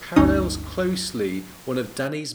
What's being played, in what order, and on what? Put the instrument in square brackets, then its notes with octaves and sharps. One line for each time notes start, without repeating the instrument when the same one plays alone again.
[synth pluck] G1 D2 C#4 D#4 D#6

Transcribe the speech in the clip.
parallels closely one of Dany's